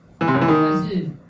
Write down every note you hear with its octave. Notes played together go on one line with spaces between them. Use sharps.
E3
C3
F#2
E3
D#3